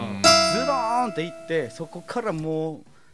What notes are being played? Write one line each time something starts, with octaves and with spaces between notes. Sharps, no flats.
E4 F5 C6 D6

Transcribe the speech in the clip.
んズドーンっていって、そこからもう、